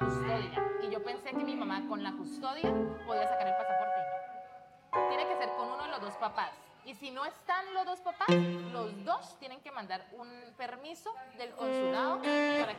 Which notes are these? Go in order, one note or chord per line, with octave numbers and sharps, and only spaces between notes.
C#2 B2 G4 C#6 D#6 F#6
G4 G#4 G5
B3 C#4 D4
D#2 A3 C4 G#4
C#5 F#5
F#4 B4 D5 G#5 C6
F3 C5
C4
D4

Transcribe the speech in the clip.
custodia. Y yo pensé que mi mamá con la custodia podía sacar el pasaporte y no. Tiene que ser con uno de los dos papás. Y si no están los dos papás, los dos tienen que mandar un permiso del consulado para